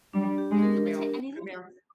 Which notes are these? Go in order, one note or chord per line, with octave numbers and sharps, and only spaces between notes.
G3 D4
G4
G#3
A#4